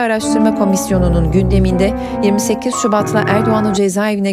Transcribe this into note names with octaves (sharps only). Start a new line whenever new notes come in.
A3 D4
C#4
C2 C3
B1
B3 C4
A#3 C4
C#6 D#6
A#2 D#3 F#4 G#4
C#2 E6 G#6